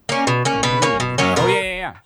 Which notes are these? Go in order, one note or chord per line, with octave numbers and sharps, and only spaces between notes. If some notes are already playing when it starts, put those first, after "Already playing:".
A#3 C#4
B2
A#3 C#4
B2 B4
A#3 C#4
B2
F#3 A#3 C#4
B2 A#4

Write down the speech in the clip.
Ooh. Oh. Oh, yeah, yeah, yeah.